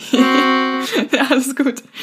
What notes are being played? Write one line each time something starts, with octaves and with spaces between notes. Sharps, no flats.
C4 F#4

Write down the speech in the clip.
Ja, alles gut.